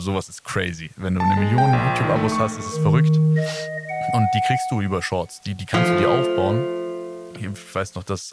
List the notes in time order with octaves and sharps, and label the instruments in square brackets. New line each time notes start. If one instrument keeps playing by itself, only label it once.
[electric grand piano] A5
G#3
G5
A#1
D#3
A3
C#6
[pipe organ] D#3
D#5
F#5
[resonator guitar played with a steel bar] F3 A3